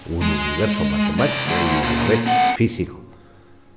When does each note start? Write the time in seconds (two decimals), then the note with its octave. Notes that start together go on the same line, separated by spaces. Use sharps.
0.22 G#3
1.18 C3 D5
1.47 D2
1.83 A#2
2.26 C4 F#5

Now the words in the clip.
un universo matemático y a la vez físico.